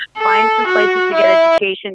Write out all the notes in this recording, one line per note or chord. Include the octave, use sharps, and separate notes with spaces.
A4
F#4
E4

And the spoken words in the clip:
Find some places to get education.